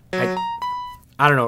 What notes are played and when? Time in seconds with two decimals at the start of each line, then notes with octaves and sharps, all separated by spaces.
0.13 F#3
0.37 A#5
0.62 B5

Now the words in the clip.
I, I don't know.